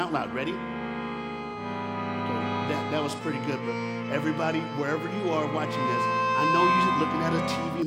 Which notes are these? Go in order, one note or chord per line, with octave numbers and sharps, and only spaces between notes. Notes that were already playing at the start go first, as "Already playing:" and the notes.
Already playing: D2 D3 F3 A#3
G#4
G#2 E3 G3 B3
G#4
A#2 F3 A#3 A4
A#4
A4
A#2 F3 A3 G#4
C5
F2 C3 E3 G3 B3
C#5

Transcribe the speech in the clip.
out loud. Ready? Okay, that, that was pretty good, but everybody, wherever you are watching this, I know you're looking at a TV